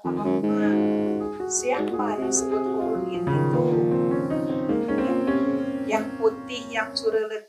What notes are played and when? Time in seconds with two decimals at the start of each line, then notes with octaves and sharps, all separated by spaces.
0.04 F2 D#3
0.19 G#3
0.24 F#2
0.43 G#2 C#4
0.62 D#4
0.72 F#4
0.77 F4
1.06 F#4
1.20 G#4
1.40 F#4
1.59 G#4
1.78 G#2 F#4
1.90 A#2
1.93 G#2 G#4
2.08 G#4
2.18 C3 F#4
2.36 G#4
2.51 G#4
2.66 F#4
2.80 F4
2.95 F#3
3.14 F3
3.27 C#3
3.33 D#3
3.53 A#2 D#3
3.72 F3
3.91 C4
4.11 C#4
4.30 D#4
4.49 C4
4.69 G#2 A#3
4.88 G#2 C#4
4.98 C4
5.08 A#2
5.27 C3 C#4
5.46 C#3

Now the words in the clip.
Ar-Rahman. Siapa yang sebut hurunin itu? Ya. Yang putih, yang curelet